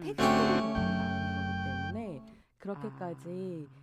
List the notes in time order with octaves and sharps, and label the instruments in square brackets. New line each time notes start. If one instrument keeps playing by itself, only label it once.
[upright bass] G#1 [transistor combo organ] D3 C4 F#4 [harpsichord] A3 C#4 G4
[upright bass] F#1 F#2 [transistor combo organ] G5